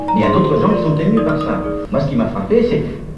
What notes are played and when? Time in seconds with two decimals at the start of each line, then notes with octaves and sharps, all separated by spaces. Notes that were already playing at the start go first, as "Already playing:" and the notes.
Already playing: D#4 D5 G#5
0.08 A#5
0.23 D4 G#4 C5 C6
0.70 F4 A#4 D5
1.17 D#4 A#4 D5 D#6
1.29 F6
1.41 D#6
1.64 D#4 G#4 D5